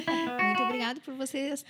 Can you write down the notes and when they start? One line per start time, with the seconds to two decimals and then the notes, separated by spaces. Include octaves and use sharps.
0.08 E4
0.27 B3
0.39 F#4
0.55 F#4
0.71 A4